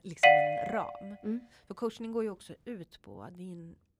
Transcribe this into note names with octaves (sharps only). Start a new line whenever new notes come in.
D5 F5 F#5 B6 D#7 F#7